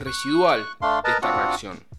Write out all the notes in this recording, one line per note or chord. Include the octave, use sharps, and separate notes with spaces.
C#6 F#6
A3 D4 F5 C6
A#4 B4 D#5 A5 A#5
C4 D4 F4 F#4 F#5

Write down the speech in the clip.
residual de esta reacción.